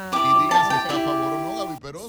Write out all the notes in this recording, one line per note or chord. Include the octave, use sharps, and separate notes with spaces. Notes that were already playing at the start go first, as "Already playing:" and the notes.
E4 G4 D5 D6
A5
G5
E4 G4 D5